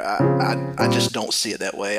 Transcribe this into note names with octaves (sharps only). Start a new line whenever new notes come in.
C#3 F3 C4 F4 G#4
A#2 G3 C4